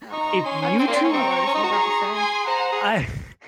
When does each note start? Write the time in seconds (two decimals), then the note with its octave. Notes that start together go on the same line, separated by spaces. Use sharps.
0.11 D#4 A#5 C#6
0.45 C#4 G#5 C6
0.63 C#4
0.79 C4 G#5 C6
0.88 A#3
0.96 C4
1.05 C#4
1.12 C4 A#5 C#6
1.46 C#4
1.55 D#4
1.63 F#4
1.72 G#4
2.13 G#5 C6
2.47 C5 F#5 A#5
2.72 G#4